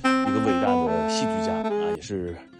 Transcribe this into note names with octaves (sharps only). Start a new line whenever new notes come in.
C4
C4
C4
B3
A3
A3
G#3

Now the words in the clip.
一个伟大的戏剧家啊，也是